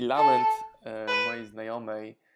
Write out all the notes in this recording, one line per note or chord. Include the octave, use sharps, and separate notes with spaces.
A4
B4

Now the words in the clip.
lament e, mojej znajomej,